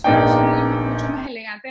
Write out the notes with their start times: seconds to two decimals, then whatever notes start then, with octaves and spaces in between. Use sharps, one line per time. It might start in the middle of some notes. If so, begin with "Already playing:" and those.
0.04 A#1 A#3 B3 D4 D#4 G5